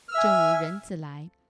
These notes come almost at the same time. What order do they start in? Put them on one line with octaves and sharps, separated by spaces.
F6 E6 E5 G#5